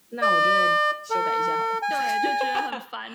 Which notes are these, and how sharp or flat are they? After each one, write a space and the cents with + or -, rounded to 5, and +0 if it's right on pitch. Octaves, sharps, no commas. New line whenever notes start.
D5 +40
A4 +45
G#5 -25